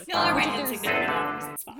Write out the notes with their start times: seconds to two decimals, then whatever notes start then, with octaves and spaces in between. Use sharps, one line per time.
0.14 G#2 D3 D#3 F3
0.41 G#4
0.85 G1 E2 C4 G#4 A4 B4
1.08 D3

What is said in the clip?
no Which right insignificant others it's fine.